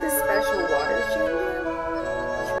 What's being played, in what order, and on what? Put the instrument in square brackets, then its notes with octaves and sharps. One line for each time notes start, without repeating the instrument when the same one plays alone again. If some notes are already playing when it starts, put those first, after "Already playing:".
Already playing: [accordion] D4 [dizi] C#5
[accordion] A4
C#3
A3
[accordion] E3 [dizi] B4
[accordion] E4
[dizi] D5
[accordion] B2 [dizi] C#5
[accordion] A3